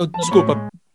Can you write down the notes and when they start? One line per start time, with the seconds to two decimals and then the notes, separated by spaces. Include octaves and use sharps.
0.14 A5
0.23 B5
0.31 A2 C#5 C#6
0.47 G#3